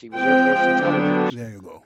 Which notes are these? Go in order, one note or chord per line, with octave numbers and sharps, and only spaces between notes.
F3 G#3 C4 G5
D3 F#3 B3 D4